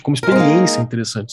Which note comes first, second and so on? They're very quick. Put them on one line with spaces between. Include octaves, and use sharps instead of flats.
A#4 G#3 C4 D#4 A#3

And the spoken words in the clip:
como experiência é interessante.